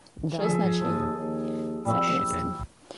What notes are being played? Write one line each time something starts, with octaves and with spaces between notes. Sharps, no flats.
F3 G#4 A4 E5
D#2 F3 D#6
D#2
F2 G3 E6
A#1